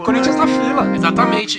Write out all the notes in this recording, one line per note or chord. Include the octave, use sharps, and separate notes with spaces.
A#3 C4 F4 C5
D#4
C4
G3
F3
F3 A#3 D#4 G4 D#5